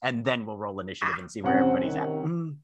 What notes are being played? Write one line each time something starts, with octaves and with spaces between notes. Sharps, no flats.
C2 C4 C#4 F#5
D#3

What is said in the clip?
and then we'll roll initiative and see where everybody's at. Mm.